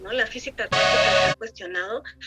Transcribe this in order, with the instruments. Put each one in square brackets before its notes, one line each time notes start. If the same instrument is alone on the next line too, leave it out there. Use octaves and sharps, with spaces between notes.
[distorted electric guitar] C#2 E5 [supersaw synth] C#5 D#5 F#5